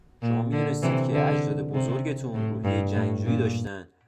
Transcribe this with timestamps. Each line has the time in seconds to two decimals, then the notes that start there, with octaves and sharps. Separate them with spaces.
0.22 A#2
0.52 D3
0.82 C3 E3
1.13 D3
1.74 C3
2.34 A2
2.64 G2
2.95 A2
3.25 A#2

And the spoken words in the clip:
شما می‌دونستید که اجداد بزرگتون روحیه جنگجویی داشتن.